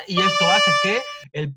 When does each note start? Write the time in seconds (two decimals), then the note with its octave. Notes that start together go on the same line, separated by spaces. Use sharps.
0.17 D5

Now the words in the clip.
y esto hace que el